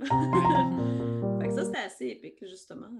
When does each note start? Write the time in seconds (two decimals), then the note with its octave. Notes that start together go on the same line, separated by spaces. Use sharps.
0.10 C3 A#5
0.33 F3 C6
0.45 A#5
0.55 C4 A#5
0.77 A#2
0.99 A#2
1.22 G3
1.44 A#3